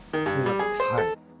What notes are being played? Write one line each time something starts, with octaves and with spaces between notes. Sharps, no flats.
D#3
G2
G3
G#4
C5
A4